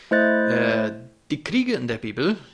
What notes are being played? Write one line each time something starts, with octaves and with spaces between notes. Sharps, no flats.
A3 E4 C5 D#5 F#6 A6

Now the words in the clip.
Äh, die Kriege in der Bibel,